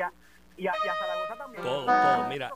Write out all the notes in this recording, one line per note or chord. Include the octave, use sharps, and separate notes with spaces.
D#5
F3 G3
F#3 G#3 B3 D#4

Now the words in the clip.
a, y a, y a Zaragoza también. Todo, todo. Mira,